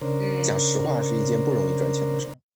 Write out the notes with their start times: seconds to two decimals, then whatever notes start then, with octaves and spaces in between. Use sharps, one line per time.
0.01 C#3 D4 A#4 C5